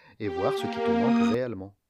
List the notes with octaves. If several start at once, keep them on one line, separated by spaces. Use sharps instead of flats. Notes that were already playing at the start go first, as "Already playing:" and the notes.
G4
A#3
D#6